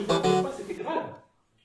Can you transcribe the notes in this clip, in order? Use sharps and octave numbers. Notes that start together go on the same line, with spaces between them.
E3 G3
D3 F#3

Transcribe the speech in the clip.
vois à quel point c'était grave